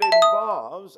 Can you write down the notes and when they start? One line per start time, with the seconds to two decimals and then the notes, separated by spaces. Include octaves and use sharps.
0.02 A5
0.12 E5
0.22 D#6